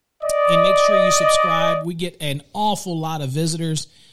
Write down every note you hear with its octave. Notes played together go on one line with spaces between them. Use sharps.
D5 D#5